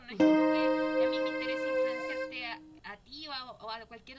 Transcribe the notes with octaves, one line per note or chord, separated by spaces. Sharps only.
D#4 C5